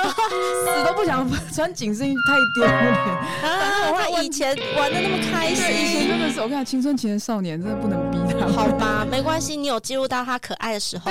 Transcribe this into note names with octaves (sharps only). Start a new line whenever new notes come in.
C#6
F#4 B4 F5 D#6 C7
B4 F5 F#5 C6 F6 G#6
F6
C3 C#5 D#5
A#4 C5
D#3 A3
C4 G#4
G#3
A#3 G4
A#1 A#2 F3 C#4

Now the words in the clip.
死都不想穿紧身衣太丢脸啊！他以前玩的那么开心，以前真的是我跟你讲，青春期的少年真的不能逼他。好吧，没关系，你有记录到他可爱的时候。